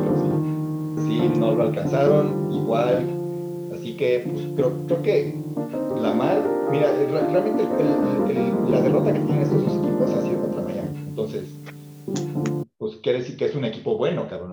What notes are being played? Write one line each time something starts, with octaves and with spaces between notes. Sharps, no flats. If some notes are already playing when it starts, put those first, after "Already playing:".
Already playing: D#3 G3 A#3 C4 D4 D#4 F4
D3 F3
D#3
D#3
D3 F3
D#3
D3 F3
D#3 G3
F3
D#3
D3
D#3
D3 F3
D3 F3
D3 F3
D3
D#3
A#3 D4
C4 D#4
D#4 G4
D4 F4
D4 F4
G4 A#4
F4 G#4
D#4 G4
D4 F4
A#3 D4
C4 D#4
A#3 D4
D4
G#3 C4
G3 A#3
G3 A#3
F3 G#3
F3
D#3 G3
D3 F3
D#3
D3 F3
D#3 G3
F3 G#3
A#3 D4
G#3 C4
D3
G3
D3 F3
D3 F3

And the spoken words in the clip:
pero sí, sí, no lo alcanzaron. Igual, así que, pues, creo, creo que Lamar, mira, realmente la derrota que tienen estos dos equipos ha sido contra Miami. Entonces, pues quiere decir que es un equipo bueno, cabrón.